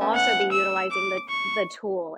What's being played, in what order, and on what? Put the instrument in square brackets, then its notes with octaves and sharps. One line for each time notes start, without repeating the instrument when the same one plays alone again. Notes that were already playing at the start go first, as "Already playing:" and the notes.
Already playing: [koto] A3 B3 C#4
[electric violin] F#5
E6
D6
C#6